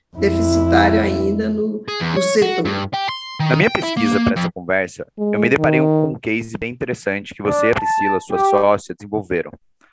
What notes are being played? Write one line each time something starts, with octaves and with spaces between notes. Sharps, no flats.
F2 E4
G#4
E2
C#5
F#4
G2
G4
C6
D#3
G5
E4
A#3
F2
G#3
D#3
D4
A5
G4